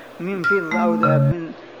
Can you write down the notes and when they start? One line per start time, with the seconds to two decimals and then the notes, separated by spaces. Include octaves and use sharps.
0.44 F6
0.71 A3
1.03 C#3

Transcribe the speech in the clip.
من فضة أو ذهب من,